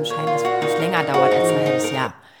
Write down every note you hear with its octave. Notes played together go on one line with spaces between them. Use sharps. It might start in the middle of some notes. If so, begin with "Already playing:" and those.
Already playing: A#2
C#5
F4
F#4
D#4
A#4
D#4
G#2 F#4
D#4
A#4
D#4
A#4